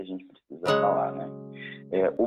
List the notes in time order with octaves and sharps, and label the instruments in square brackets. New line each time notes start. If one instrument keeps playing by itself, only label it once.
[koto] C#3 F#3 G#3 F#5